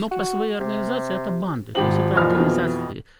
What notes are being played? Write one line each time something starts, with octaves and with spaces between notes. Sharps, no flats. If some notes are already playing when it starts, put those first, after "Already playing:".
F#4
C3
G#1 F3 G4 F#7
F#1 A#2 F6
F2 B2 E3